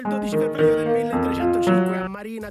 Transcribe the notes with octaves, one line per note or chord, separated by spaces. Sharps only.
G#3
D#3
D#3
A#3
F2
F4
F#3